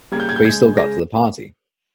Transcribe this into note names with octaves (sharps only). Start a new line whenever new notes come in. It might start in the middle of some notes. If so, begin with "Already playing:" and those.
C#3 G3 A#3 G#6
G6
G#6
G6
C#3 G#3 G#6
C#3 G#3 A#6